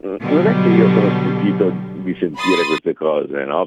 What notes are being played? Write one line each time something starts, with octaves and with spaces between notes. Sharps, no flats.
B2 D3 F#3 G3
B5 C6 D#6 A6